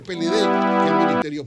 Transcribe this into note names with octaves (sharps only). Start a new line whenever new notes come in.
G3 B3 E4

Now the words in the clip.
PLD que el Ministerio